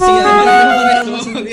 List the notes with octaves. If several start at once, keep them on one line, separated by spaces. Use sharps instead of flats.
F#4
G#4
F#5
F5
F#5